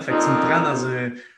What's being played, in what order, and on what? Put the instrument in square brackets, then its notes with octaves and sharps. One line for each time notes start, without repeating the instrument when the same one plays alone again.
[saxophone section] F2 A#2 D#4